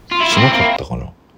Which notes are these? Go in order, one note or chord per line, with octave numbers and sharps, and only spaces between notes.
F4
E4
A#3
C4
A#3